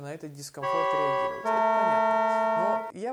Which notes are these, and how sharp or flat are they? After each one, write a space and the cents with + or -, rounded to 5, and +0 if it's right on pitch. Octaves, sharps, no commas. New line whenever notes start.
G4 -25 C#5 -10 B5 +0
A3 +0 A#4 -30